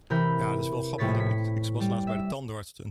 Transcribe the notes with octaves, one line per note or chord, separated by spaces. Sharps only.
C3 E3 A#4 B5 G6
A#1 A2 C3 C#5 A6 B6
B6
G3
E5